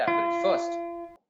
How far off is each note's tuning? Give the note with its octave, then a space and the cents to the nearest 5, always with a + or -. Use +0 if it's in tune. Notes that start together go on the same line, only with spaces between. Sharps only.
F4 -40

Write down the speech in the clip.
average first.